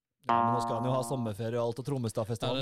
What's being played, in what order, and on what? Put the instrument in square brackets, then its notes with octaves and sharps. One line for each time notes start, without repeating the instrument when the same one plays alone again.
[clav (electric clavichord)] A#2